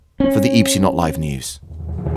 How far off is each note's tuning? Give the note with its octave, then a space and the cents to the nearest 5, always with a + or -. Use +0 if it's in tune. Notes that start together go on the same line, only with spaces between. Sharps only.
C#4 -30